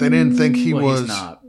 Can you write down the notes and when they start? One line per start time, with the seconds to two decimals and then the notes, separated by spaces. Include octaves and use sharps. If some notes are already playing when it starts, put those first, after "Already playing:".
Already playing: B3